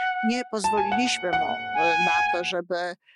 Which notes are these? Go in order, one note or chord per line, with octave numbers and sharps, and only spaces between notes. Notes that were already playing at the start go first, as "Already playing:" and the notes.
Already playing: F#5
A5
G#5
F#5
F#5
G#5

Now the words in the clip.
Nie pozwoliliśmy mu e, na to, żeby